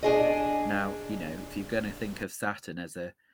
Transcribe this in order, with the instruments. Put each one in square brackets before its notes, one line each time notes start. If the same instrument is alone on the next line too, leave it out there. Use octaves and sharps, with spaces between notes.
[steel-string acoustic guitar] D4 G#4 D#5